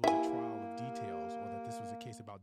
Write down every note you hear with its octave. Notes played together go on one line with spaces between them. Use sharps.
A#3 E4 G4 E5 G#5